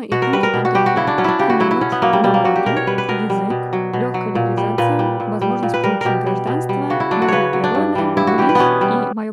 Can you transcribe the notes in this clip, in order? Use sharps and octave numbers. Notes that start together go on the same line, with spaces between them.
B2 F#4
A#4
G3 B4
A#4
B2
F#4
G3 G4
F#4
C#3 E4
D4
F#3 C#4
D4 E4
C#3 G4
F#4
F#3 E4
E4
B2 C#4
B3
F#3 A#3
G3
B2 G3
A#3
F#3 F#4
G4
B2 A#4
C#5
G3 B4
B4
B2 A#4
G3
B2
F#3
B2
F#3
A#2
G3
A#2 B4
G3
A#2
G3
A#2
B4
G3 A#4
B2 G4 A#4
G3
B2
G3
C#3 F#4
E4
F#3 D4
F#4
C#3 B4 C#5
F#3
D4
G2
E3 G3
G2 E4
F#4
E3 G3 G4
B4
B2 B3 C#4
G3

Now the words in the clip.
и пункты там такие. Климат, налоги, язык, легкая легализация, возможность получить гражданство, море и природа, движ и мое